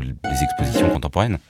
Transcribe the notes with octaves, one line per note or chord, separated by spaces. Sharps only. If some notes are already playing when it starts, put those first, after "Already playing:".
F#5
A#2
D#3 F#3 G#3 C#4 D4 C5